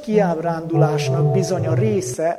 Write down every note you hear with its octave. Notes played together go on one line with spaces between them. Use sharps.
F3
E3
D3
C3
D3
C3
A2
B2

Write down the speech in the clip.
kiábrándulásnak bizony a része